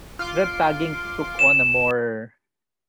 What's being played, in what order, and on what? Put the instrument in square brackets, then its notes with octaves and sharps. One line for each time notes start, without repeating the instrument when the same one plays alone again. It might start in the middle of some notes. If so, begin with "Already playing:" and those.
[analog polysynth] F4 C6 D6
[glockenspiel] E7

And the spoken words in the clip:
red tagging took on a more